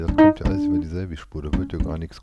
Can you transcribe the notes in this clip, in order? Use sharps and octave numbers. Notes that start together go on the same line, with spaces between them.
D4
D#4
D4
C#4
C#4